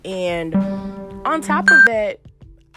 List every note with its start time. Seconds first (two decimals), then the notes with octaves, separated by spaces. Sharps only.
0.54 G3
1.68 G6